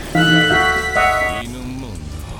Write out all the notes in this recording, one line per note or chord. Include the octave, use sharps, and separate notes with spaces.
E3 D#4 A4 F5 F#6 B6
D2 F#4 E5 F5 G6
C#5 D#5 E5 F#5